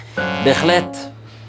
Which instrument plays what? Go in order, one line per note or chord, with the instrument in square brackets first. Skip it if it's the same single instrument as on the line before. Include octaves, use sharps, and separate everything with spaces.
[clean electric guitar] G2 F#3 [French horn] D3 [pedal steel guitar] C#4 F5 G#5 [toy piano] C5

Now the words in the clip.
בהחלט,